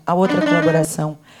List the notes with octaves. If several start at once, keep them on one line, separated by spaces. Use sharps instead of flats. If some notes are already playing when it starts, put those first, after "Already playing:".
B3
D4
D#4
D4
D#4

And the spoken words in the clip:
A outra colaboração